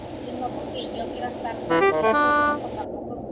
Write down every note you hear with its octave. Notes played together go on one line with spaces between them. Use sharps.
E3
G4
D#3
A3
D4